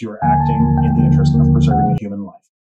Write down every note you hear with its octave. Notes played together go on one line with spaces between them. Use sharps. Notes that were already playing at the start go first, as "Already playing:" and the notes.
D#2 D3 F3 A#3 G#5
A5
D#2 D3 F3 A#3
G5
D#2 D3 F3 A#3
D#2 D3 F3 A#3
E2 C#3 F3 G#3 F#5